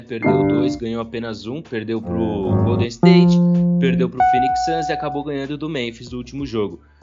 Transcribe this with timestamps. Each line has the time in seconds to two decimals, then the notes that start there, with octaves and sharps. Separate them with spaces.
0.22 G2 D3 D4 C7
2.04 F2
2.44 G#1 F#2
3.03 F3
4.20 F#5